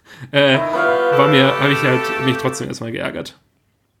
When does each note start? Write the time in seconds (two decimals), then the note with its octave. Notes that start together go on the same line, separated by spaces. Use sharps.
0.54 D#3 E4
0.73 G3 B3 F4 B4 C#5 F5
1.12 A3 G4 A4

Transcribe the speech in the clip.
äh, war mir, habe ich halt mich trotzdem erstmal geärgert.